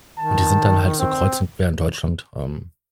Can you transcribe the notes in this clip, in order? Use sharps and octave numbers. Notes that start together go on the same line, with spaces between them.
D#3 A5
C4